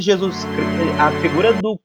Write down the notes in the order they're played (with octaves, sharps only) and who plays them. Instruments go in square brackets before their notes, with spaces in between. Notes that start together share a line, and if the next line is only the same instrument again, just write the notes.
[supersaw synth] F#2 D3 F#3 A3 C6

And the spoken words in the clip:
Jesus, a figura do